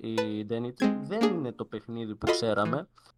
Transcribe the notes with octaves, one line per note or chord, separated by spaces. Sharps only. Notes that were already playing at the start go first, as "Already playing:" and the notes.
B4 A5 E7
G#3 C4 G#6
A#3 D4 G#4
F4 F#4 A4 D#5 B5 C6
E3